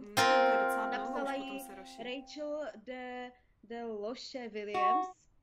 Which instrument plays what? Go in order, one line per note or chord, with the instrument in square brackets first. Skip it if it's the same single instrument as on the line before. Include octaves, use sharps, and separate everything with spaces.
[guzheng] C4 F4 A#4
[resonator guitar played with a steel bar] F#4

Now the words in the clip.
Nevím, to je docela dlouho už potom Seroši. Rachel de, de Loše Williams.